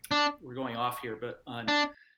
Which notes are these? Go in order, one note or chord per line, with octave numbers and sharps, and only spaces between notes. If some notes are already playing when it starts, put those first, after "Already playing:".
D4
D4